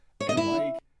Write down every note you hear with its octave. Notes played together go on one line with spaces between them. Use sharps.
C#5
D#5
E4